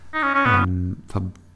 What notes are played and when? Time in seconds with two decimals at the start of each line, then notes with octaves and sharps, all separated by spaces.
0.14 D#4
0.23 C#4
0.34 C#4
0.45 B3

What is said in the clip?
ähm, ver